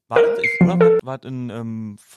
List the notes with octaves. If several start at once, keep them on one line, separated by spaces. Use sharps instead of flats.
A#4
C7
F3
A4